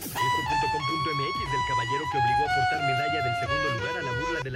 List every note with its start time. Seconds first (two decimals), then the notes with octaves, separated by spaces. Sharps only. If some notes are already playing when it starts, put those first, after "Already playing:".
0.16 B5
0.48 A5
0.81 C#6
1.48 B5
2.14 G#5
2.47 F#5
2.80 F5
3.47 C#5
3.81 B4